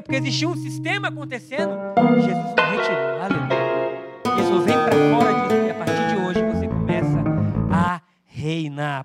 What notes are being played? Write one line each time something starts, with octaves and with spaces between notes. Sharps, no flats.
C3 D#4
G3
E3 G3 A#3 B3 B4 F5
B4 D#5 A5 C6
F#4 A#4 E5
C3 C#4
F4 F#4 G#4 A#4 C5 E5
B3
F3
D#3
D3
B3
A3
E3
A3
F2
A1
F3
D3
A1
D#3
G#2
A1
F#2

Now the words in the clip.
Porque existia um sistema acontecendo e Jesus nos retirou. Aleluia. E ele falou: vem para fora disso, porque a partir de hoje você começa a reinar.